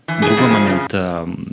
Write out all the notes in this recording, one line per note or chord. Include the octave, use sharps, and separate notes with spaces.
E3
F2 G#4
F2
F3
C#3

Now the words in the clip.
Другой момент, э,